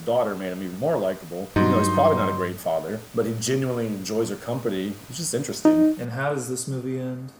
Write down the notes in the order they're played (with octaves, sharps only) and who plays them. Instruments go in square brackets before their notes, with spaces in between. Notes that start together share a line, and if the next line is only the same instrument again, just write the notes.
[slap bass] G2 [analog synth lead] F#3 [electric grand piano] D#4 [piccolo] C6
[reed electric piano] D#4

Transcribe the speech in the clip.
daughter made him even more likable. Even though he's probably not a great father, but he genuinely enjoys her company. It's just interesting. And how does this movie end?